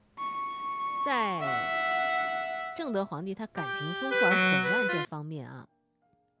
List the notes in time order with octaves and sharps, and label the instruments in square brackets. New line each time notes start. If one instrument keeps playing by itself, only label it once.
[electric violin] C#6
E5 F#5
[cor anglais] G4
B4
F#3
B4
F4